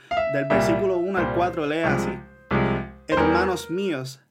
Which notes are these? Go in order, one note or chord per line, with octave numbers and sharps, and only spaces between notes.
F5
E5
C2 A#2 G3 E5
C2 A#2 G3 C5
C2 C3 F3 G#3
C2 C3 F3 G#3
C5
E2 E3 G3 A#4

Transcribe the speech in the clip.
del versículo 1 al 4, lee así. Hermanos míos,